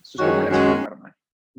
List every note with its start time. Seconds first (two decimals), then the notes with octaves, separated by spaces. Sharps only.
0.19 F#2 D#3 G#3 C#4 F#4
0.48 F#2 D#3 G#3 C#4 F#4